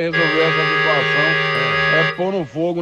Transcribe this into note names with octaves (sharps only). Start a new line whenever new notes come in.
D#3 G4 G#4 C#5 G#6